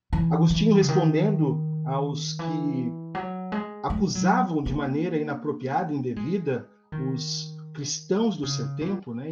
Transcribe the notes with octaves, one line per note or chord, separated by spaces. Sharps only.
E3
E3
C#3
D#3
E3
F#3
G#3
G#3
F#3
A#3
G#3
D#3
C#3
A#2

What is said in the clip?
Agostinho respondendo aos que acusavam de maneira inapropriada, indevida, os cristãos do seu tempo, né?